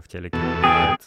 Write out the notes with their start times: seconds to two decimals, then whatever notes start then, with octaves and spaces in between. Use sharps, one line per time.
0.33 E2 B2 A4
0.64 G#4 G5